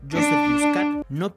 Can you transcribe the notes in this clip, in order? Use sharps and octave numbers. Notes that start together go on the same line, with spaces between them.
D4